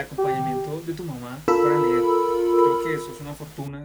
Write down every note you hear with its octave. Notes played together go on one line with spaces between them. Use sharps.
G4
F4 A4 A#4 B5 E6